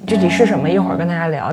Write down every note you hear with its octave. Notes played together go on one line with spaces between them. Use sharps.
F#2 A3 C#4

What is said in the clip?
具体是什么，一会儿跟大家聊。